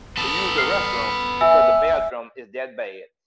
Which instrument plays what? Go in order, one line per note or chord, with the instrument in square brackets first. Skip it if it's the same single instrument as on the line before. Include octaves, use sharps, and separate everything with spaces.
[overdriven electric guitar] B3 A4
[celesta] F6 C7
E5 G#5 E6